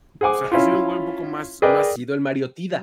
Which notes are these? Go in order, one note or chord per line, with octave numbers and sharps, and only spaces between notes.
G#4 C5 F#5 G#5 D6
C#4 E4 F4
G#4 A#4 B4 D5 D#5 G5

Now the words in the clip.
O sea, ha sido un güey un poco más. más ha sido el Mariotida.